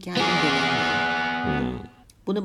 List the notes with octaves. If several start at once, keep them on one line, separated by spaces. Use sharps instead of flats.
B3 G#4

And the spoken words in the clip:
kendim deneyimleyeyim. Bunu